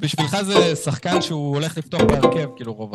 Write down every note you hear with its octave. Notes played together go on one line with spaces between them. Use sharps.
F#5 A5 B5
E3 C#4 D4 F4 A4 C5
D4 D#4 F4 C5 F#5
B1 F2 A2 D3 B3 A#4
A#2 E3 C4 D4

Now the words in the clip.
בשבילך זה שחקן שהוא הולך לפתוח בהרכב, כאילו, רוב